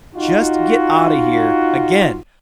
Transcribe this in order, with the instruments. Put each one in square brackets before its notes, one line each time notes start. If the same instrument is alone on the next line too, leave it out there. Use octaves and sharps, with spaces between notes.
[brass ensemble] D#4 F4 F#4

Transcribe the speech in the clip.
Just get out of here. Again,